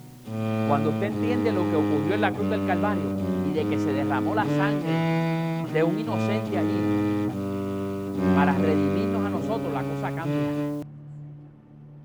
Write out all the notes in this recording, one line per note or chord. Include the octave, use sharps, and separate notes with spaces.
A2
G#2
G2
F#2
G#2
D3
E3
D#3
A2
G#2
G2
F#2
G2
C#3
D3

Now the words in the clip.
Cuando usted entiende lo que ocurrió en la cruz del Calvario y de que se derramó la sangre de un inocente allí para redimirnos a nosotros, la cosa cambia.